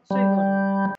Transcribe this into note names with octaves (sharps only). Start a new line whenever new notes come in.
G3